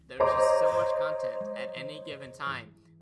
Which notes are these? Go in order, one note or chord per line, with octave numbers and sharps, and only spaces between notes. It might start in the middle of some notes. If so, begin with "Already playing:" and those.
C5 C#5 D#5 A#5 C6 D6